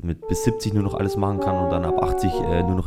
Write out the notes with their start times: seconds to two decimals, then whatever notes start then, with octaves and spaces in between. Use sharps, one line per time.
0.23 A4
0.80 G4
1.38 C#4
1.85 F#4
2.32 A#3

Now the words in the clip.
mit bis 70 nur noch alles machen kann und dann ab 80 äh, nur noch